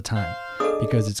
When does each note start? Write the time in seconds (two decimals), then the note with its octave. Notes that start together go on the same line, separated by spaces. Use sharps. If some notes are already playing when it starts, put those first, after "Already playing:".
0.16 C5 F5
0.60 D4 G#4 A4 D#5 D#6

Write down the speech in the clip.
time because it's